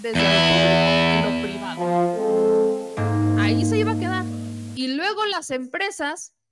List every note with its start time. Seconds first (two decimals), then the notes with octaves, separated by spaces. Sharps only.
0.15 E2 E4
1.77 F3
2.15 G#3 C4 A4
2.97 G#2 A#3